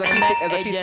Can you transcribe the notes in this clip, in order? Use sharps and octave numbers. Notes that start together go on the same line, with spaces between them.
D7
A6
E7
A#5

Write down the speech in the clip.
a ennek ez a egyetlen